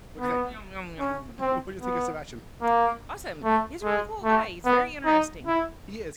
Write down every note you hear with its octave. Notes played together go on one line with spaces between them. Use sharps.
B3
C#4
C4
B3
A#3
A3
G#3
A3
B3
D#4
E4